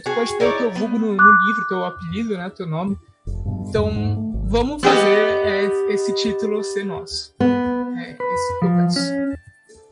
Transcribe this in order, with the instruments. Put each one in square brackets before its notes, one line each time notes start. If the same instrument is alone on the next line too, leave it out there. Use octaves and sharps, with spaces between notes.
[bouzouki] F#4 G#4
D#4 E4 C#5 D5
B3
[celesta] D6 F#6
[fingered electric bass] F1
G2 B2
E2 G2 B2
G#2
A3
G#1
[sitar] B3 G4 D#5
[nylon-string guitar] B3
[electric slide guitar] B4
F3
C#4